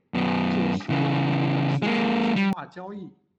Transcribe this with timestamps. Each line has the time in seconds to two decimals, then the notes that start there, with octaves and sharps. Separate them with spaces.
0.14 F#2 B3
0.90 C#3 E3
1.82 G#3 A#3
2.36 G3